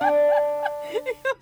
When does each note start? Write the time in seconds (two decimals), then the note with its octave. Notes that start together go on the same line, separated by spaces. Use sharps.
0.01 D4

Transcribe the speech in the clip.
Ich habe